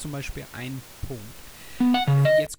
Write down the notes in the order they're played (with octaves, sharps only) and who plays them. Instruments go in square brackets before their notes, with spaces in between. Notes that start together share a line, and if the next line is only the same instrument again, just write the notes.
[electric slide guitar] B3
F#5
C#3
D#5